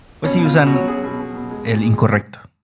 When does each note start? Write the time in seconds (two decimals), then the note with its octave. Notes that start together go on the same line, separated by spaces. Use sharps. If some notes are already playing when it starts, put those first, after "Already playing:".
0.24 B2 C#4
0.39 B2
0.45 F4
0.56 B2
0.66 F#4
0.72 F#3
0.88 F#3 G#4
1.04 B2
1.20 B2
1.35 B2
1.51 G#3
1.67 A#2
1.83 G#3
2.00 A#2